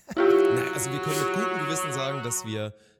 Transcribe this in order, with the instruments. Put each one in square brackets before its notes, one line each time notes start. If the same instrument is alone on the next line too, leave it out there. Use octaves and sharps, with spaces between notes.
[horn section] F#3 [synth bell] E4 F4 G4